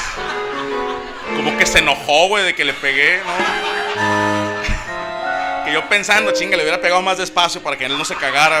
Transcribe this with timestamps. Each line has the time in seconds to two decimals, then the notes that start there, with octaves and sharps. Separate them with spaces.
0.17 A2 E3 G#3 F#4
0.30 B2 G#4
0.52 C#3
0.71 B3 C4 F#4 G#4 B4
1.24 A3 F4 A4 A#4 C5 D5
3.39 G#4 G5
3.97 G#2 D#4 A5 B5
4.87 F3 E5 F5 A5 D#6 A#6
5.22 C#4 F#5 F6 F#6
6.15 D#4 A#4 C5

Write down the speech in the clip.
Como que se enojó, güey, de que le pegué, ¿no? Que yo pensando, chinga, le hubiera pegado más despacio para que él no se cagara,